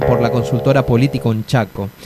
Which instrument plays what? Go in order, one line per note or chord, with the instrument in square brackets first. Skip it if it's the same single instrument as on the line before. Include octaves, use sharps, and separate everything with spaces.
[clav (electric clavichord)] C#2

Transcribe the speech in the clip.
por la consultora política Chaco.